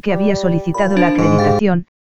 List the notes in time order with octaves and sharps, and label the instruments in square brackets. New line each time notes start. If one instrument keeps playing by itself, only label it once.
[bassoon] G3
[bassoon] A#2 [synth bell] B5
[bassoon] F3 [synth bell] D4
[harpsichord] G#2 [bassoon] G#3
[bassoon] G4 [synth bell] F5 A6